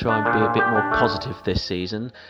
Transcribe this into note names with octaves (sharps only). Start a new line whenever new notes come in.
D4
A#2
A#2
G4
D4
A3